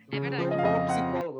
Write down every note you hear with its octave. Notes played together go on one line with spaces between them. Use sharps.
C#3
F3
D#5
F5
F2 D#5
C4 F#5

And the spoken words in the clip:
É verdade. Não vão ao psicólogo.